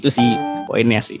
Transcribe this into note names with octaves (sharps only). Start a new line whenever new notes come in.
D3 G5
D4